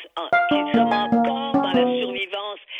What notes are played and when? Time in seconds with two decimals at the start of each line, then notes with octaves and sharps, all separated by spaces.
0.33 F5
0.51 D4
0.74 A#3
0.91 G#5
1.12 A#3
1.54 C#4
1.74 B3